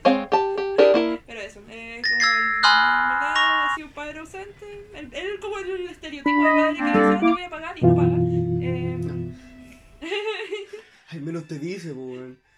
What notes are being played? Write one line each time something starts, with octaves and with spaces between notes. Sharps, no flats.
G#3 C4 C#5 F5
G4 A5
G4
D4 E4 G4 G#4 A#4
A#3 E4 A#4
A6 A#6
E6 G#6 A6 C7
G#5 B5 C6 D#6 F6 F#6
C#6 A#6 F7
D4 B5
D#5
A#3 C4 D4
G3 A4
A#3 E4 D6
F#2 B2 E3 F4